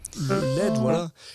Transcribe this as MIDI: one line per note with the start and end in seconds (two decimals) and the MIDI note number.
0.30 0.38 55
0.42 0.78 72
0.58 0.98 57
0.89 0.96 52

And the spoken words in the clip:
Le l'aide, voilà.